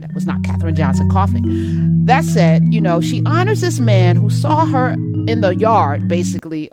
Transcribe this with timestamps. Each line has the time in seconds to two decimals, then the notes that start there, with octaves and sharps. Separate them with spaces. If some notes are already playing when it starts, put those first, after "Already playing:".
Already playing: D#3
0.10 F#3
0.27 F#2
0.44 F#2
0.61 D#3
0.77 F#3
0.94 F#2
1.11 F#2
1.28 A#3
1.44 E4
1.62 E3
1.78 E3
1.95 A#3
2.11 E4
2.28 E3
2.46 E3
2.62 A#3
2.79 D#4
2.96 A#2
3.13 A#2
3.29 A#3
3.46 D#4
3.62 A#2
3.80 A#2
3.97 E3
4.13 B3
4.30 G#2
4.47 D#4
4.63 E3
4.81 B3
4.97 G#2
5.14 D#4
5.31 F#3
5.48 C#4
5.64 G#2
5.81 G#2
5.98 F#3
6.15 C#4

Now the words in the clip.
That was not Katherine Johnson coughing. That said, you know, she honors this man who saw her in the yard, basically,